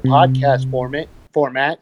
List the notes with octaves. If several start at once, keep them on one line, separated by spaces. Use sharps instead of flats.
C3